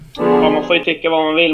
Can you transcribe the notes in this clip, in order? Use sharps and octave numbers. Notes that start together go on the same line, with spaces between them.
D3 F3 B3 D4 G#4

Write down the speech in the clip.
ja, man får ju tycka vad man vill.